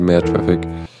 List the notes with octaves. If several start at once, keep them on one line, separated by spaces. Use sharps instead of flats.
A#4
E2 E3 A4